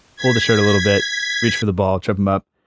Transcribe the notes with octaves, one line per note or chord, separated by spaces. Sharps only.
G#6 B6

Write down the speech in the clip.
pull the shirt a little bit, reach for the ball, trip them up,